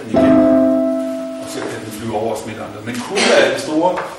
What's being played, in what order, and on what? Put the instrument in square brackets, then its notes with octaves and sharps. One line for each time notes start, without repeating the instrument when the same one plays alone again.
[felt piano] C4 D#4 E5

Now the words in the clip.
den igen. Og så kan den flyve over og smitte andre. Men Cuba er en store